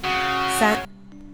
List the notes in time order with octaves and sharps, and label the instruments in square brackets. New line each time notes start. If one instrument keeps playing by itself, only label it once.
[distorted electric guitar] C#3 [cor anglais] F#4